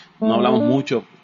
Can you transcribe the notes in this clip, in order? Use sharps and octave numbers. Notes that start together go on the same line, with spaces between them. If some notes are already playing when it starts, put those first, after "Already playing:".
A3
G#3
A3
D4